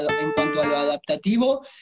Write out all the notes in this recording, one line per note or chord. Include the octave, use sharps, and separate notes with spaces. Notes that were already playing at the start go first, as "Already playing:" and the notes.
A4
D4
A#3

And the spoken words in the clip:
en cuanto a lo adaptativo,